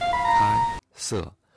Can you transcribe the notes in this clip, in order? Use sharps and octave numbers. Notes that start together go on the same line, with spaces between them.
F5
B5
A#5